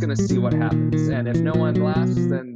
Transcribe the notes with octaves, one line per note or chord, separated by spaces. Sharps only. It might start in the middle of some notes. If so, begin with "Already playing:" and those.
Already playing: A2
G3
A#2 F#3
D#3
A#2 D#3
D#3
A#2
E3
A#2 F3
F#3
B2 F#3
F3